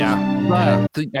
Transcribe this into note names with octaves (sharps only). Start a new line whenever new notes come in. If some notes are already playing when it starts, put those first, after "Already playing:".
Already playing: C3 G3 D4 A5
A#2 G3 D4 A#5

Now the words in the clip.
Yeah. But yeah.